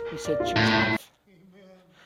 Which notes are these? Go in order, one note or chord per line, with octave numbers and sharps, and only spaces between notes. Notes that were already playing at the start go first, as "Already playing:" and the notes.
Already playing: A#4
D5
F4
A2 E4
E4